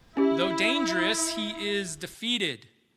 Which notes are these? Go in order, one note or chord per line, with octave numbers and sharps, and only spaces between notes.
C#4 E4 G4